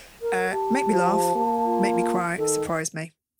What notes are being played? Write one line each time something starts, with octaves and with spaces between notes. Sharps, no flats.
A#4
G4 A5
F3
A#3
F4
D#3 A4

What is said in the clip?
Uh, make me laugh, make me cry, surprise me.